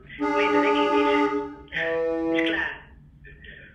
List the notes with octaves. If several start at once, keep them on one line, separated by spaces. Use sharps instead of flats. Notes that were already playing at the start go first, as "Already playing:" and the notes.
D4 G#4
E3